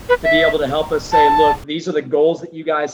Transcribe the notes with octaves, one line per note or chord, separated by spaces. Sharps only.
B4
E5
A5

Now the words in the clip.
to be able to help us say, look, these are the goals that you guys